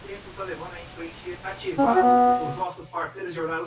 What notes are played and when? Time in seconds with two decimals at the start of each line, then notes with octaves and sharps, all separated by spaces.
1.78 C#4
1.86 A#3
1.94 F#4
2.03 B3